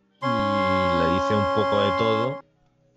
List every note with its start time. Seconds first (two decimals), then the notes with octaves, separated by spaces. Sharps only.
0.22 C#4 C6